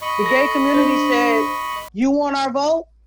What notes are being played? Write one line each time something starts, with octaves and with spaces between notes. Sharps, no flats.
D#5 B5 C#6
A4 A#6
D4 C5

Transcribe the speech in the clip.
the gay community said, "You want our vote?"